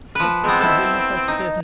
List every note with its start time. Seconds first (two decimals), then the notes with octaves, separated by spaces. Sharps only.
0.15 F3 B4
0.44 G#3 B3 C4
0.60 E4 A4
1.28 D#4